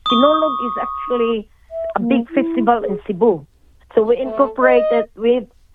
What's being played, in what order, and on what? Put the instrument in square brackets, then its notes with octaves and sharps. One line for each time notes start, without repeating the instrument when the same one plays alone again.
[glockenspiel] C#6 D#6
[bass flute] E5
A#3
E4
G#4
[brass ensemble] A3
D#5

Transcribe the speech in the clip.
Sinulog is actually a big festival in Cebu. So we incorporated with